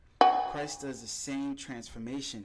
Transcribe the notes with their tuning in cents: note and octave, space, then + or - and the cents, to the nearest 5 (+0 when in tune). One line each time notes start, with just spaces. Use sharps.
F#4 +15 G#5 -40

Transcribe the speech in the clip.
Christ does the same transformation